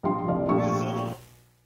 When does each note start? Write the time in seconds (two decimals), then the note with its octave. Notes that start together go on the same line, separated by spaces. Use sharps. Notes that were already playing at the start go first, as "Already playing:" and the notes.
0.03 A#1 G3 F5 C6
0.27 F1 C2 D5 F5
0.49 A#1 A#2 A3 G4 C#6 E6